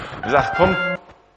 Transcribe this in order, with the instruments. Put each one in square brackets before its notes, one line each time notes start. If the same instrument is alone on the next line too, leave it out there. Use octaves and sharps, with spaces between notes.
[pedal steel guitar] F#5 G5
[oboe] F5
[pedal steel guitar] F3 C#5 F6